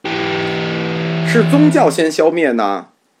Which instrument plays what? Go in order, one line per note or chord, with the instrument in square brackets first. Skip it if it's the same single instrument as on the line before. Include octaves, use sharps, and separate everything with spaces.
[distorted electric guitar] E3 G4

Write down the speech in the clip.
是宗教先消灭呢，